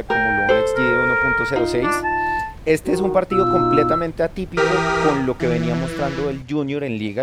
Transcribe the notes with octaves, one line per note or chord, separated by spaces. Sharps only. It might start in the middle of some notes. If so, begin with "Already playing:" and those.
A#4 G5
A4 C5
A#4
D#4 F4
D4
A5
D#3 F#4
B2 D#4 F4 E6
E3 G4 A#4 D#6 F6 B6
E3